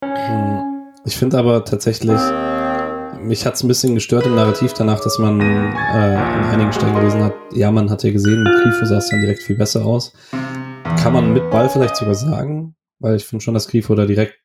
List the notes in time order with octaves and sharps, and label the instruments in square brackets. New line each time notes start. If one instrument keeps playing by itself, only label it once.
[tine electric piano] C#4
[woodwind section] D#2 C4
[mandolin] B4 D#5
[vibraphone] D#4 G#4 [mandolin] E5 E6
[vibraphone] C#5 D6
[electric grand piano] D#2 B3 A#6 D#7
G#5 C#6 G#6 A6
F#5
A#1 D#2 A#2
G#3 F#4
D4 G#4 A#4 D#5 C6
[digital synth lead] F#6
F4
B6
[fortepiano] C3
E2
B3
C#4
D#5